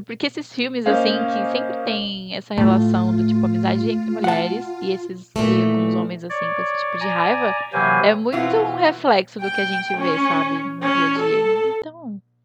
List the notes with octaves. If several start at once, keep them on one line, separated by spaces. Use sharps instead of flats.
A#3 C#4 C5 D#5 F5
A2 A3 F4
F#5 A5
A#2 E3 A3
C#5 D5
D5 G#5 A#5
C3 E3 F#3 A#3 C5 G#5
B2 E3 B3 C4 E4 F4
G5
C#4
C#4
A4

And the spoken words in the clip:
Porque esses filmes, assim, que sempre tem essa relação do tipo amizade entre mulheres e esses e alguns homens, assim, com esse tipo de raiva, é muito um reflexo do que a gente vê, sabe, no dia a dia. Então,